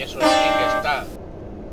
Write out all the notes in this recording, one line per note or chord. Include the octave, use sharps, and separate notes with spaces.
C4 D4 D#4